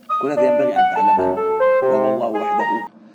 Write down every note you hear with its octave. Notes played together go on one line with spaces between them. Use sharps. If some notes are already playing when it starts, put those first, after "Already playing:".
D#6
D4
F#5
A5
F#2
A4
C5
C3
G#4
A#5